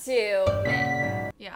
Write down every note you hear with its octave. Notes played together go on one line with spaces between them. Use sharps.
E1 G2 D5 E6 F#6 G6
A#2 C#3 F#5 F#6 G6 B6
B1 G#2 B2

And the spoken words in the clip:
to men Yeah.